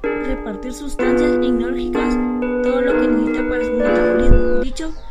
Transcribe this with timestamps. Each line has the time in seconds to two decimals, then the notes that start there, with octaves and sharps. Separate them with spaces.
0.04 D4 G#4 A#4
0.99 B3 F4 G#4 B4
1.95 B3 D4 G#4 A#4
2.42 B4
2.66 B4
2.90 B3 D#4 G#4 A#4
3.27 A#4
3.38 B4
3.61 B4
3.80 D5
3.85 A#3 D4 F4 G#4 B4
4.32 B4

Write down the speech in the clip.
repartir sustancias inórgicas todo lo que necesita para su metabolismo, dicho